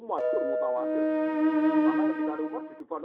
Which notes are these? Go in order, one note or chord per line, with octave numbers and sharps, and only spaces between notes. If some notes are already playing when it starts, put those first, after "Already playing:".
B4 D#5
D#4